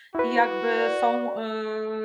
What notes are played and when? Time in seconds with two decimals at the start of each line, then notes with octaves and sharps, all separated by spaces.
0.15 E4 F#4 B4
0.76 D5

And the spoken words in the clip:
i jakby są e,